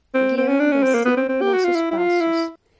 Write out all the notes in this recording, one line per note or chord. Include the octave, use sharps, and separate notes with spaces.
C4
C4
C#4
D4
C#4
C4
A#3
B3
C4
C4
G4
F#4
F4
E4
E4
F4
E4